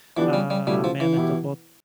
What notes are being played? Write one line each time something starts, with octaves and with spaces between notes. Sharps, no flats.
E3 F3 B3 D4 G4
G3
G3
B2 G3 A3 E4 G4
F3
E3
B2 B3 E4 G4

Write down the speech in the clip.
Eh, med nettopp at